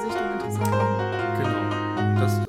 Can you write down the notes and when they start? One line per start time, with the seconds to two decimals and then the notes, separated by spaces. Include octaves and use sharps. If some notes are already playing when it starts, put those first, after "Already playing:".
Already playing: F#4 G#4 A#4
0.09 F4
0.15 F#4
0.41 G#2 G#4
0.55 G#4
0.61 A#4
0.72 C5
0.80 A#4
0.99 F#4
1.12 F#4
1.18 G#2 F4
1.44 D#4
1.71 D#4
1.96 G#2 F#4
2.16 F4